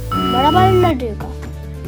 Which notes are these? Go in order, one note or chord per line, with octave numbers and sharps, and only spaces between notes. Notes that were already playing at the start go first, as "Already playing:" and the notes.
F#2 E6
A2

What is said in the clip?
バラバラになるというか